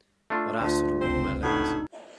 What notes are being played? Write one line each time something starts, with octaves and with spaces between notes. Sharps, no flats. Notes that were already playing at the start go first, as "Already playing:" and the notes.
A3 D4 F4
D2 D4 F4
F1 C#2 C4 C5
A2 B3 D4 D#4 F#4